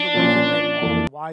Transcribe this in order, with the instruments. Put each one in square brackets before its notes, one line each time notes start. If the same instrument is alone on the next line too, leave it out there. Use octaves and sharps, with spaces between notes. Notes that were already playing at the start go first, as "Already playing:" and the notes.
Already playing: [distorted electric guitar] D4
[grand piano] A#2 F3 C#4 F4
F2 E3 A#3